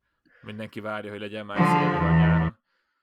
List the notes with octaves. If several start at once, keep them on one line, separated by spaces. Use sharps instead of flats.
D3 F3
E2